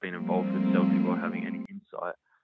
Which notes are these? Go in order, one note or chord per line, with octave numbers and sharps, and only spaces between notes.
F3 G3 A3 A#3 C4